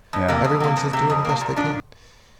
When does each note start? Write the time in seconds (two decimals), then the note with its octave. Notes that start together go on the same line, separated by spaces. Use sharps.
0.13 F2
0.28 C3 A#3
0.44 F2
0.60 C3 A#3
0.76 F2
0.93 C3 A#3
1.10 F2
1.25 C3 A#3
1.41 A#2
1.56 F3 D4